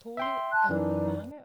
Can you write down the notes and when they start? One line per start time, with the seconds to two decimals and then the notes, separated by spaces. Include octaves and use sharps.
0.17 E5 G5 C6
0.53 A5 C6 F#6
0.69 F#2 E3 D#4 D5